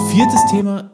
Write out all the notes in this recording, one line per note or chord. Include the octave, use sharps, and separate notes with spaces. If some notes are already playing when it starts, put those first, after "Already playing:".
Already playing: G#2 E3 G#3 B5
A5
A5